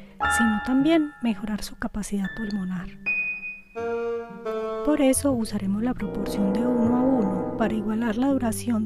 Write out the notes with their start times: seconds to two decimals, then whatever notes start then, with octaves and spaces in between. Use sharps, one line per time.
0.20 G#5 E6 F6 A6
2.24 A6
3.06 D#7
3.76 A#3
4.45 A3
6.05 F2 B2 D#3 E3 C#4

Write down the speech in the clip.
sino también mejorar su capacidad pulmonar. Por eso usaremos la proporción de 1 a 1 para igualar la duración